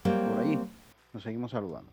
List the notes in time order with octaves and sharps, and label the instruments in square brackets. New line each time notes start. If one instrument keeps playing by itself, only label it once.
[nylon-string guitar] F#3 G3 A#3 C4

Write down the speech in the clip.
por ahí. Nos seguimos saludando.